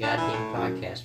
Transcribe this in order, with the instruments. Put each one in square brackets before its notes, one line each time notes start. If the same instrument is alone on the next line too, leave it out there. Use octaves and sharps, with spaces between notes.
[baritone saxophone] D4
E3
A2
F#2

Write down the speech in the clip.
goddamn podcast